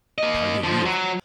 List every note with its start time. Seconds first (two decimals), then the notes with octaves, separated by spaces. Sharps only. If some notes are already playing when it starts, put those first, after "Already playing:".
0.18 A#3 D#5
0.63 D3 F3
0.85 F#3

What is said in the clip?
他越狱了，